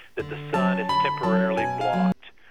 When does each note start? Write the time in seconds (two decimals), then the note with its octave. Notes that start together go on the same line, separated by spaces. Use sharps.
0.19 D3
0.54 F#3 C#4 A5
0.89 D3 B5
1.23 F#3 C#4 A5
1.58 B2 G#5
1.81 F5
1.93 F#3 A3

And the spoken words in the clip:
that the sun is temporarily blocked.